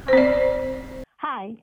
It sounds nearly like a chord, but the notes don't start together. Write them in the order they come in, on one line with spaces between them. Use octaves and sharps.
C5 C4 D5